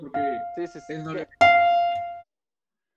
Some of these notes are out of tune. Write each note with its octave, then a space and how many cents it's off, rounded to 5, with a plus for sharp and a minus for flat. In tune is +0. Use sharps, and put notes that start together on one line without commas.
F5 -5
F5 -15